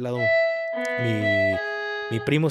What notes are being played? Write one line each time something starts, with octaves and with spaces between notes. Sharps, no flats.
E5
B3
E5
G#4